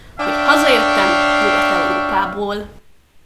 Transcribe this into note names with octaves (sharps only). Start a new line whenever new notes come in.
D4 C#5 E5 F5 G5